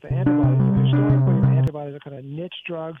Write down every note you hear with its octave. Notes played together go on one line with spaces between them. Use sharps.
C3
D4
C3
G3
C3
D4
C3
G3
C3